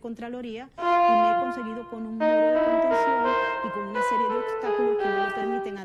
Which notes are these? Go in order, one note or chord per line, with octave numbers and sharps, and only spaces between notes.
F4
D#4
E4
A#4
C5
B4
A4
G#4
G4